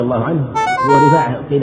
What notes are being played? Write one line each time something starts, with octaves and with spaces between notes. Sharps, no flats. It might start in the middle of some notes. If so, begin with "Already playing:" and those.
A4
F#5
C5
A#4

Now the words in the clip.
الله عنه هو رفاعة قيل